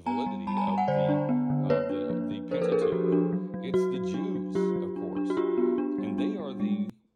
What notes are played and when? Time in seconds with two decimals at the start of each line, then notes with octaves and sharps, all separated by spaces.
0.06 B3 G#5 A#5
0.26 G3
0.47 G3 A5 B5
0.57 G#5 A#5
0.68 G3
0.78 F#5 G#5
0.88 D3 C5 D5
1.09 D4
1.29 B3
1.50 D3
1.70 A#3 B4 C#5
1.90 D4
2.10 F3
2.31 F3
2.51 D4 A#4 C5
2.62 A4 B4
2.72 D4 G#4 A#4
2.82 G4 A4
2.92 F3 F#4
3.12 D4
3.33 F#3
3.54 F#3
3.74 F#3 F#4
3.94 F#3
4.14 D4
4.35 F#3
4.55 F#3 F4 G4
4.76 F#3
4.96 D4
5.17 D4
5.30 F#4
5.37 D4 F4 G4
5.58 B3
5.78 D4
5.98 G3
6.18 D4
6.40 G3
6.60 G#3